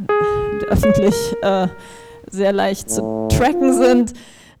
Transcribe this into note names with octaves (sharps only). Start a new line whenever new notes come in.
G#4
C#5
A#4
A2
F4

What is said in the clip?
öffentlich äh, sehr leicht zu tracken sind,